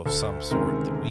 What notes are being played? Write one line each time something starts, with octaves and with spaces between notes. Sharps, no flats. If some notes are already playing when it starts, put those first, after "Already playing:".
D2 A4
C3 D#3 G#3 C#4 A#4